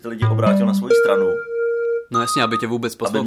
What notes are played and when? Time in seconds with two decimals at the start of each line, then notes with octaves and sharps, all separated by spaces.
0.22 A2
0.46 G3
0.90 A#4
2.15 D#6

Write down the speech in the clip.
ty lidi obrátil na svoji stranu, No jasně, aby tě vůbec poslouchali.